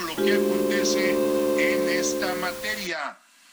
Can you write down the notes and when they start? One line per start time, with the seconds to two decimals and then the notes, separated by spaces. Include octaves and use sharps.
0.18 D2 G#3 F4 G4 C5